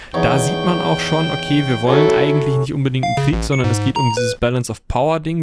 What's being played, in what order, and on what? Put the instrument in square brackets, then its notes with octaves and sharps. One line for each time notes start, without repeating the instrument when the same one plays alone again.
[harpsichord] E2 [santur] D#4 C#5 [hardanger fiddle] G5
[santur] F#3 C#4 F#4 [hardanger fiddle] E4 A4
[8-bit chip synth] F5
C#3
A1
C#7
G#2
A#5
B4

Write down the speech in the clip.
da sieht man auch schon, okay, wir wollen eigentlich nicht unbedingt einen Krieg, sondern es geht um dieses Balance of Power Ding.